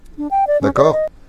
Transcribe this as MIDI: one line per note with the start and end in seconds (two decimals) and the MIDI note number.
0.18 0.28 62
0.31 0.45 79
0.47 0.60 74
0.61 0.70 61
0.76 0.89 74
0.92 1.05 75